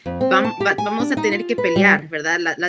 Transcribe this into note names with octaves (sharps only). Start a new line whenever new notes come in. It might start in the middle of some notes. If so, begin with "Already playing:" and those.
F2
C4
A5
G4
G#5
D4
D#4
F4
B4
G3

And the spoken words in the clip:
vamos, a tener que pelear, ¿verdad?